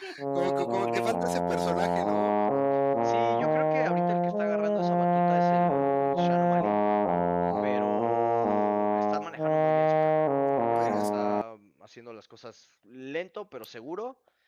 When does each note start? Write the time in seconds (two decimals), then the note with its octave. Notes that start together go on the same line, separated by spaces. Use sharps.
0.21 C#3
0.66 A#2
1.12 F2
2.03 G#2
2.49 C#3
2.95 A#2
3.41 D#3
3.87 F3
4.32 G#3
4.79 F3
5.70 C#3
6.16 F3
6.62 G#2
7.07 F2
7.53 G#2
7.99 A#2
8.45 G#2
9.37 D#3
10.28 C#3
10.58 A#2
10.89 G#2